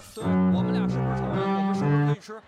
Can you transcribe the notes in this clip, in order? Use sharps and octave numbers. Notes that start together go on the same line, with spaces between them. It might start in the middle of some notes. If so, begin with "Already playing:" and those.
F#2
B1
C2
G3
D3